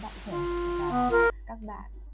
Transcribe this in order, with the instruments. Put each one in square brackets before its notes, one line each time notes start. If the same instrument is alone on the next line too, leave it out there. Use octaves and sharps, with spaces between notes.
[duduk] F4
B3
[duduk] F4 [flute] A#4